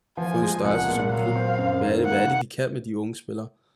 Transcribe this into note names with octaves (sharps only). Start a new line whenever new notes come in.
F3 G#5
G#3
C2 F#5
A#2
F#3 F5
C4
F#2
D#3
A#3 F#5